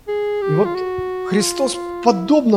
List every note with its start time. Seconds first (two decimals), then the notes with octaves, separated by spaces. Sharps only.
0.08 G#4
0.42 G4
0.65 F4
0.74 F#4
1.40 F4
1.73 F4
2.06 E4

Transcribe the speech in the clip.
И вот Христос подобно,